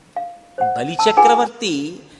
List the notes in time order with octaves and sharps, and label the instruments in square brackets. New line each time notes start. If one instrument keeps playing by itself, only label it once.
[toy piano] F5
C5 F#5
A5 E6
D#4 F4 G#4 B4 F#5 G#5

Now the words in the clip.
బలిచక్రవర్తి